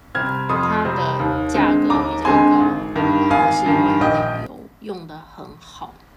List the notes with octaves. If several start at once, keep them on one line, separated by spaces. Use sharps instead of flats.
C3 G3 C4 F6 G#6
F2 C6 D#6
C3 G3 C4
D#2
D3 G#3 C4
D#2 A#5 D6
D3 G#3 C4 G#5 C6
G#1
G2 D#3
G#1 F5 G#5
G2 D#3
A#1 D#5 G5